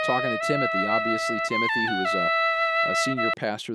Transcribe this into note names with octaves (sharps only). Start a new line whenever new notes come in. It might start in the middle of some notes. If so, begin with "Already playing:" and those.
Already playing: D#5
E5
C6
A5
F#5
E5
E5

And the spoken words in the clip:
talking to Timothy, obviously Timothy, who is a, a senior pastor